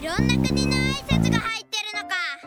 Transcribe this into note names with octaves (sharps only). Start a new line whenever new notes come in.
C2
C#2
A1